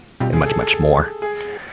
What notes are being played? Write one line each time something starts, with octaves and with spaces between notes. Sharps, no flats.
B2 G3 C4 F4 G4
G#4
A4
A4
G#4